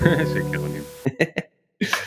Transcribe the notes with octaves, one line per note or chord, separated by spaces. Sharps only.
D2 D3 F#3 B4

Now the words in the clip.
שייקרונים.